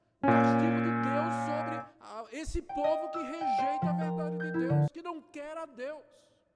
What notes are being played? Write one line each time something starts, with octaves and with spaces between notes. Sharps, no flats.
A#2 C#4
G5
D#5
E6
G5
C5
F3
A#4
G6
E4
D3